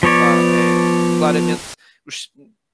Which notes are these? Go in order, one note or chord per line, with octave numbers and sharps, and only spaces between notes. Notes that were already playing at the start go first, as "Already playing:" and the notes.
F3 B3 C#5 D5